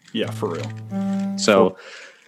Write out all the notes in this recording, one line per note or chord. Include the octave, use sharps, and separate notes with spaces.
A2
A2
G3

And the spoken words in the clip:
Yeah, for real. So,